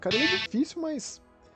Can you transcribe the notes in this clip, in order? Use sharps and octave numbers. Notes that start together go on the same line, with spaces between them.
A3